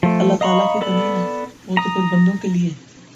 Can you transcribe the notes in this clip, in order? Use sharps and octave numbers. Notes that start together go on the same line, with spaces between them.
F3 A3
D#5 F5 A#5 B5 C#6
B3 A4 D5 B5
A#5 D#6